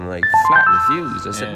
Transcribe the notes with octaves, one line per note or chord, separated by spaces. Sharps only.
A6
A5
C6
G6
E6